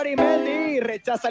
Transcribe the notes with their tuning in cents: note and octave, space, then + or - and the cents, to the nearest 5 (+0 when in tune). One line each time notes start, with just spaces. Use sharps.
C4 +0 E4 +0 G#4 -25